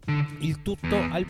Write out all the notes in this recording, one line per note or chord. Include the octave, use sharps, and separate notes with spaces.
D3
E2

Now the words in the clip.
Il tutto al